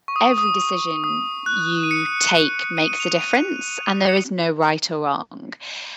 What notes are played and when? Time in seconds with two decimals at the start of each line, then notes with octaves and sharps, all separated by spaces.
0.08 C#6
0.16 D#6
0.38 D#6
1.04 D#6
1.46 F#6
1.83 D#7
1.91 C#7
2.77 D#7
3.00 F7
3.21 D#7
4.09 C#7